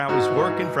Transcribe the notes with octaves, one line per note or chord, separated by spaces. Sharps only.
G#2 D#4 F#4
E3
E3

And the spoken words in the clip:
how he's working, for